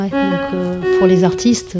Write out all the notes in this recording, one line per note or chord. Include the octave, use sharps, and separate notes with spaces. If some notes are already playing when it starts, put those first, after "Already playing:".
C#4
F#4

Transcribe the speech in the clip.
Donc pour les artistes,